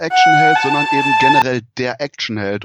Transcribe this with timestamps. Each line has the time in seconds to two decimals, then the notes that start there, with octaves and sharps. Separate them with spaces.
0.11 F#5
0.55 A5
0.98 A5